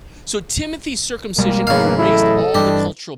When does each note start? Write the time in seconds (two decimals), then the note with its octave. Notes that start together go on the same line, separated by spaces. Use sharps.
1.38 B1 G3 G#3 A#3
1.67 A1 A2 C#3 F#3 B4 F5
1.97 E4 A4 D#5
2.54 G2 E3 D4 G4